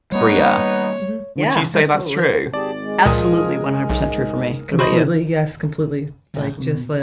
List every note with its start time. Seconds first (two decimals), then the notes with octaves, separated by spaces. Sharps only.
0.12 G3 A#3 B3 D#4 B4 C#5
2.54 G#1 G4 G#4 D5 A5
2.82 G#3
3.06 C#2 A#2 F3 A#4 G#5 D#6
3.90 B1 G#2
4.79 D4 F#4 C5 D#5 B5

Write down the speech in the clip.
freer. Mm-hmm. Would Yeah, you say that's true? Absolutely, 100% true for me. What about you? completely yes completely like just mm-hmm.